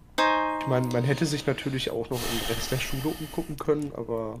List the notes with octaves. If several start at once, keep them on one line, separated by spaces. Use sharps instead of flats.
D#4 C5 G#5 C#6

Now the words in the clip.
Ich meine, man hätte sich natürlich auch noch im Rest der Schule umgucken können, aber